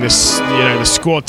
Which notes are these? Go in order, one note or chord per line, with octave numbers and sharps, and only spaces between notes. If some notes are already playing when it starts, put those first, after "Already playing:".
Already playing: E3 A3 D4 F4
C4 D#4 G#4 B4 D5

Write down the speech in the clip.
this you know the squad